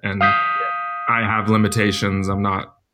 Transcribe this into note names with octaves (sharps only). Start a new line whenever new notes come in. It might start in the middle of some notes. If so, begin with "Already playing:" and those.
F5 D#6 G6 B6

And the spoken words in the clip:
And yeah. I have limitations. I'm not